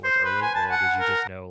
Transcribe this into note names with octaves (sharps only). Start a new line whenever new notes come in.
C5
B4
G#5
A5
F#5
A#4